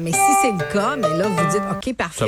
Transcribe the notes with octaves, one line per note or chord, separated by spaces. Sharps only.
G4
D3
D#5
A4
G3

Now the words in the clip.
Mais si c'est le cas, mais là, vous dites, OK, parfait.